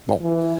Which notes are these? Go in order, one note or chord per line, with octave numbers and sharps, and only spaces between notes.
E3